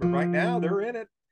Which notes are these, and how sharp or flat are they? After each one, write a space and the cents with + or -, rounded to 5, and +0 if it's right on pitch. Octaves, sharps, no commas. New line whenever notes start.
F3 +0